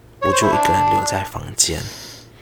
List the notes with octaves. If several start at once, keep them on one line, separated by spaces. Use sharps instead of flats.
C#5
C5
E4
D4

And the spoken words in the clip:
我就一个人留在房间